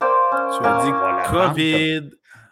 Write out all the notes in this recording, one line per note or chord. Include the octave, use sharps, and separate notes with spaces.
A#3 C5 D5 G5
C#4
A#3 C#4 F5